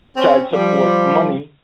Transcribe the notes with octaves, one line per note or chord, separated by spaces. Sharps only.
C4 C#4
F3 G3